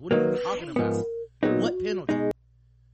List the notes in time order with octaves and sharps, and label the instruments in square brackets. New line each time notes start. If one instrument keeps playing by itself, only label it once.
[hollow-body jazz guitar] D#3 F#3 A#3 [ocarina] B4
[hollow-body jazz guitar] G#2 F3 B3 [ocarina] A#4 B4
[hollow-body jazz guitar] A#2 F#3 B3 D#4 [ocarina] G#4
[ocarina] F#4
F4
F#4
[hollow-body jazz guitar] B2 G#3 D#4 [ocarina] G#4